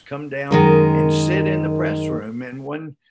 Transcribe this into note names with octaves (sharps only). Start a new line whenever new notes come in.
F#2 D#3 G#3 A#4